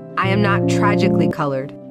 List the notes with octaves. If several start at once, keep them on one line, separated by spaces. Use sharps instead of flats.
A#2 F3
C#4
G#3